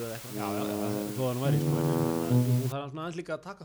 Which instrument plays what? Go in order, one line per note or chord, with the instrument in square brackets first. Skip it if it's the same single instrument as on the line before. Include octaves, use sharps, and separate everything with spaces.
[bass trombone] G#2
[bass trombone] E2 [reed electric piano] D3
[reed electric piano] B2